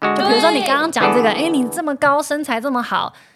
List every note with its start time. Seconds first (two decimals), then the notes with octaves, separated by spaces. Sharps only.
0.02 D3 G#3 F#4
1.00 D3 E3 B3 G#4 A4 D5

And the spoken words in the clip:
就比如说你刚刚讲这个，哎、你这么高，身材这么好，